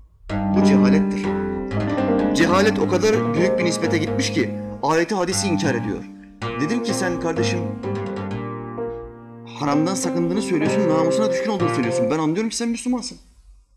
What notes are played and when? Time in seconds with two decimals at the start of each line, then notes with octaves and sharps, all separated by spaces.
0.29 G2 D#4
0.56 G#3
0.62 G3
0.93 G3
1.24 F2 G3
1.71 G#2
1.77 G2 D#4
1.87 F2 D4
1.97 G2 C4
2.08 A#3
2.18 F2 G#3
2.40 F2
2.49 G2
2.81 G#2
3.13 A#2 A#3
3.25 A#3
3.36 C3 G#3
3.60 A#2 G#3
3.83 G#2 A#3
4.07 G#2 A#3
5.32 G2
5.64 A#2
6.42 A#2
6.78 A#3
6.89 A#2 C4
7.36 G#2 A#3
7.83 G#2 G3
7.95 G2
8.06 F2
8.16 G2
8.31 A#2
8.78 A#3
9.72 C4
10.03 C4
10.35 G3
10.61 G#3
10.65 C3 G3
11.60 A#2 F3
11.83 C3